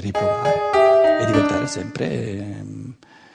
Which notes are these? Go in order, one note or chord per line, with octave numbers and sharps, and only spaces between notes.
G#4 D#5
G#4 D5
G4 E5
D#4
D4